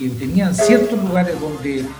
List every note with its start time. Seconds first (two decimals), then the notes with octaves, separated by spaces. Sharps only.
0.58 G#4 C#5 E5